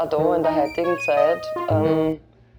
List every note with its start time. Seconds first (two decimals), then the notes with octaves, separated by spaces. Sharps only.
0.18 D#3
0.44 D#4
0.65 D7
0.84 C#5
0.98 D#7
1.17 D#5
1.56 F4
1.70 G#2
1.85 D#3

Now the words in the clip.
auch da in der heutigen Zeit, ähm,